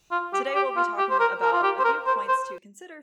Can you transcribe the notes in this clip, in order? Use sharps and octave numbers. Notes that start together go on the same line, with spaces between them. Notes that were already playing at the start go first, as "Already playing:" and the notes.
F4
G4
G4
F4
G4
C5
A#4
A#4
F4
G4
C5
A#4
C5
C5